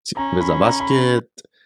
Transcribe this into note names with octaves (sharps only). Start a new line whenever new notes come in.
C#4 A#5
B5
A#5
B5